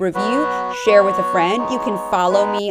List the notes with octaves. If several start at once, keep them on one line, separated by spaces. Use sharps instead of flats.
F#3 B3 F#4 B4
F#3 B3 F#4 C#5
G#3 B3 D#4
C#5
G#3 B3 D#4 B4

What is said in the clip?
review, share with a friend. You can follow me